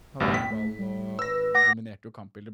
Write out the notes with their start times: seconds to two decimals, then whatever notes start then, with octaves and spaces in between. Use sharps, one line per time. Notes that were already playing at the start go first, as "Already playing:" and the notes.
0.20 A1 D2 G2
0.34 G5 B6
0.51 A3
0.79 G3
1.19 B4 E6 A#6
1.55 F#5 D6 A#6